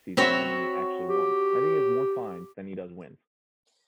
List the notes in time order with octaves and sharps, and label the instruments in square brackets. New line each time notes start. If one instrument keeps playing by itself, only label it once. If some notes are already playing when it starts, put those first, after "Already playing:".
[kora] C4 E5 [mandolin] F#4 C#5 B5
[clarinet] G4